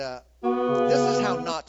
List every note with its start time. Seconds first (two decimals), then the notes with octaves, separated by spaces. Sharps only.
0.44 B3 F#4
0.69 C#3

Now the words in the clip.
uh, this is how not